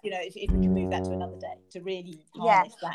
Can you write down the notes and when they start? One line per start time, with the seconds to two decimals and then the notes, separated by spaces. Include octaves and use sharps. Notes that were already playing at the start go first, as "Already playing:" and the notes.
0.48 F#2 F#3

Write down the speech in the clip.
you know if, if we can move that to another day to really Yeah, that.